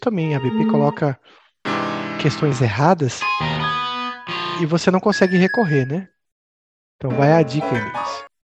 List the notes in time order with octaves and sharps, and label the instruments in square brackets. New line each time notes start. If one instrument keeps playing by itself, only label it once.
[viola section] G#4 A#4 A#5
[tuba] A3
[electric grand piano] G#2 C3 E3 G#3 D4
[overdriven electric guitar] G#4 [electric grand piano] C6
[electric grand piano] D#2 [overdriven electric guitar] B2 A#4
[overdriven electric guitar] B3 [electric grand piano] B5 G#6
[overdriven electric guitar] F3 C#5
[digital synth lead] G#6
A6
G#6
[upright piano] G2 G#3 A3 C4 C#4
C#4 B4 E5 G5
B5 F#6 G6 A6 B6 C#7
D5 G#5 A#5 B5 C#6 D#6
C#5 F5